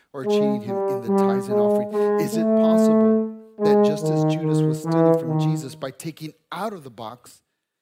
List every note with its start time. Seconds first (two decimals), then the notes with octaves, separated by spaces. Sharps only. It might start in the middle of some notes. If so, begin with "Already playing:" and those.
0.24 G#3
0.66 G3
1.08 G3
1.49 G#3
1.92 G#3
2.34 A3
3.59 G#3
4.01 D#3
4.42 D#3
4.84 E3
5.26 D#3